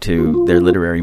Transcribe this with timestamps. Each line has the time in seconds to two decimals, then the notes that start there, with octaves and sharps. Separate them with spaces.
0.18 F4
0.26 A#3
0.34 F4